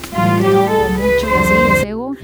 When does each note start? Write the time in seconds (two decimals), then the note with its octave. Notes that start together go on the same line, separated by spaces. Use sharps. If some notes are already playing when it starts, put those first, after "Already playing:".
0.14 A2 E3 G3 F4
0.43 G4
0.71 A4
1.00 B4
1.28 F2 D3 G3 C5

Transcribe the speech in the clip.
me creo mucho y así, es ego.